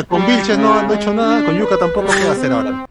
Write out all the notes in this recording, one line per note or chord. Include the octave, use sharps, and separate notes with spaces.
G3
C#3
G#3
D4
B4
G3
C4